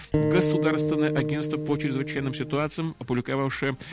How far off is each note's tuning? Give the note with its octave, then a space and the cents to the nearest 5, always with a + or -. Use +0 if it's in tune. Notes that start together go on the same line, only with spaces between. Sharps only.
D#3 -35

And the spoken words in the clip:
Государственное агентство по чрезвычайным ситуациям, опубликовавшее